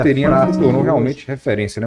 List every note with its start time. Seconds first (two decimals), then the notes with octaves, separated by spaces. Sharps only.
0.24 F#3 D#4
0.42 F#3 D#4
0.60 D#3 D#4